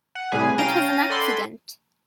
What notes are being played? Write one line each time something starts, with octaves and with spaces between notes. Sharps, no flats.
F#5
A2 C3 G3 G#4 B4 G#5
C#4 F5 G5 A#5 A6 D#7
A4 D5 F#5 G#5 B5 C6